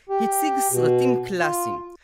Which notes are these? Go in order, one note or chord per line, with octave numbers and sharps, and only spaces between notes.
G4
B2
F4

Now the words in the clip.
הציג סרטים קלאסיים.